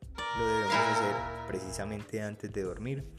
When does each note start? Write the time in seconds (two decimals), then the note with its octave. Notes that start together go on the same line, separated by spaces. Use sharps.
0.18 A#4 D5
0.70 A#2 E4 F5